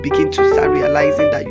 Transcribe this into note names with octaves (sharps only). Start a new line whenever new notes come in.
G4
G4
A4
F#4
D5
C#5
D5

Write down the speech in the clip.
begin to start realizing that